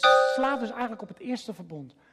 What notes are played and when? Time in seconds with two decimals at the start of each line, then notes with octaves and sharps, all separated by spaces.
0.03 C5 D5 G5 D#6 F#6